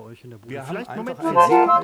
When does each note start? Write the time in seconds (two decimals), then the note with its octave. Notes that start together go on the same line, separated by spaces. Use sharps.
1.23 E4
1.34 C5 F5 A5 C6
1.50 F4 A#4 F#5 A5
1.66 F5 C6 E6